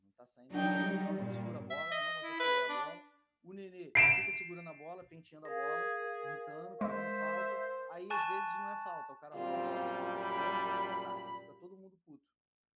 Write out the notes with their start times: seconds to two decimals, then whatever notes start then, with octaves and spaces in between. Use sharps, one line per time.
0.52 F#3 D4 D#4 G5
0.82 G3
1.17 G2 A#2 A#3
1.70 E5
1.91 D#5
2.23 E4
2.40 B4
2.69 D4
3.95 C7 D7 E7
5.45 G#4 A#4 F5
6.81 G#3 C5 E5
8.10 G#5 A5 C#6 F#6 A6 E7
9.34 F#2 A#2 G3 C4 F4
10.20 B5